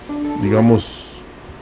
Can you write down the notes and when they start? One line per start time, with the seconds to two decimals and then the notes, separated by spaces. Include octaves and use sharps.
0.09 D4
0.25 A4
0.41 A#3 F#4
0.57 F4
0.65 E4